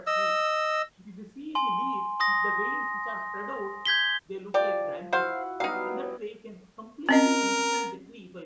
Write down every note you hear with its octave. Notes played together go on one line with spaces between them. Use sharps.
D#5 E6
G#5 C6
C6 D#6 A#6
G6 G#6 B6 G7
F3 G4 D5
E4 F#4 C5 F5 F#5
F#3 G3 B3 D#4 F5
C4 C#4 A#4 D#5